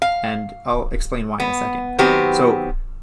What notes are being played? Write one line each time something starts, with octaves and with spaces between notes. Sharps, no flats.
F5
B3
D#3 F#3 B3 C4 G4 C5